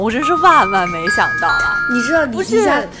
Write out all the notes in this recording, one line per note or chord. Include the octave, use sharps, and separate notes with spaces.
D#6
D7
C#7
G#6
F6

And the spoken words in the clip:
我真是万万没想到啊！你知道你不是宜家